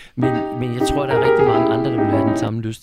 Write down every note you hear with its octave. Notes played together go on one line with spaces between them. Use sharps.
D#4 G4
D#4 G4
A#4
G#4
G4 A#4
G#4
G4
E4 G#4
D#4 G4
C#4 E4
D#4